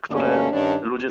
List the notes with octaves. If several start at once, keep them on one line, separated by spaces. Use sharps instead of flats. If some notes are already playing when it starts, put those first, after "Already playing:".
G2 B2 D3 A3 A#3 C#4
G2 D#3 C#4 D4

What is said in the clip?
które ludzie